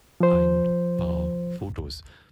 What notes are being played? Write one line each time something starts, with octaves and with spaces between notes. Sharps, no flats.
F3 C5